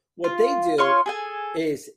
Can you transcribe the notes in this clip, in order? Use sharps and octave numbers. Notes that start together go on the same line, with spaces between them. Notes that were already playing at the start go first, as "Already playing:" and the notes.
F4
F4 C#5 C6 F6
G#4 A4 G#5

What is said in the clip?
what they do is